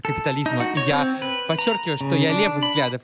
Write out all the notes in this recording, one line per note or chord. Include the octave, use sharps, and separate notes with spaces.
A4
D#4
F#4
C#5
C4
B4
A#5
C#3
D4
B5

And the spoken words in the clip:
капитализма, и я подчеркиваю, что я левых взглядов,